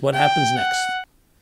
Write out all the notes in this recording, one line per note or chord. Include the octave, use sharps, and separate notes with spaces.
G5
F#5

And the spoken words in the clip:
What happens next?